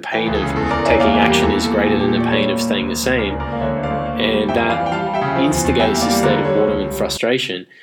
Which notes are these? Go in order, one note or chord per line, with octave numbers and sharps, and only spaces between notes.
E3 E5 G5
C#2
A4
C#3
E2 A4
E2 A#4 D5
E2 C#5 E5
A#3 D5 F5
E3
G4 A#4
G3
E2 A4
A#3
A4
E2
A#2 G4
A#2 G4
A4
A3 D5
G3 A4 C#5
A#3
A#3
D2
D2
D2
C#3 A#4 D5
C#2
A#4 D5
A#3 F5
D3 C#5 E5
D2
D5 F5
A3
A#3
G3
G3
F2 E5 G5
E3
D5 F5
E3
G5
G3 F5 A5
G3
E5 G5
C#3
F3
E2
E2
G3 E5 G5
A#3
D5 F5
G3
D3 A#4 D5
G3
A4 C#5
D3
C#2
G3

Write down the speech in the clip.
pain of taking action is greater than the pain of staying the same, and that instigates this state of boredom and frustration,